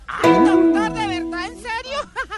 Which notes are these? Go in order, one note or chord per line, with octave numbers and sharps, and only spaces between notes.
B3 E4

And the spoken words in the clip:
Ay, doctor, ¿de verdad? ¿En serio?